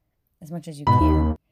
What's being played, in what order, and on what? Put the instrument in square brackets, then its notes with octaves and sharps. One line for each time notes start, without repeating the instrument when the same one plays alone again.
[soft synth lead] G#2 [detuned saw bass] B2 [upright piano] B5
[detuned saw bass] D#2 [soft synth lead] D#4